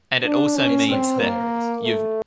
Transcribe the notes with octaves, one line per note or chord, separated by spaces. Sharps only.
D4
C#4
C4
A#3
A3